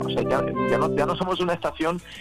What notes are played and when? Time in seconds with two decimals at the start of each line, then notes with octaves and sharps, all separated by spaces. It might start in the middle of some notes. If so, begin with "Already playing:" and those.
Already playing: C3 E3 G3
0.23 D5
0.55 C3 G3 C5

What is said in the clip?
O sea, ya, ya no ya no somos una estación